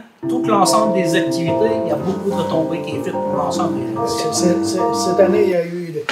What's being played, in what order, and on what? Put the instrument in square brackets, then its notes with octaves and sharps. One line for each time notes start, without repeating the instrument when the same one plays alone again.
[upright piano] C3 [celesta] E4
[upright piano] C3
[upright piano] D3 [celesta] A4 C5 E5 A#5
[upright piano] E3
[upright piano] D3 [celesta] E4
[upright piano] C3
[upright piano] A#2 [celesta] A4 C5 E5 A#5
[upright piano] A2
[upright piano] A2 [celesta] A4
[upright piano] F2
G2
[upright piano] G2 [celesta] C5 G5 A#5
[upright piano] C3
[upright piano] D3 [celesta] A4
[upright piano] A#2
[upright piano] G2 [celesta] C5 G5 A#5
[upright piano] G2
F2
[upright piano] G2 [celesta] E4
[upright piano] A2
[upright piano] A2 [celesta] A#4 F5 A#5 D6
[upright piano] A2
[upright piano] G2 [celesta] E4
[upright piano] A2
[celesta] A#4 F5 A#5 D6
[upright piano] G2
[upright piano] G2 [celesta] F4
[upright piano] A2